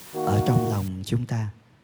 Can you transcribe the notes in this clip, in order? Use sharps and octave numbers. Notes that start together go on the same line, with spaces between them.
D#3 A#3 F#4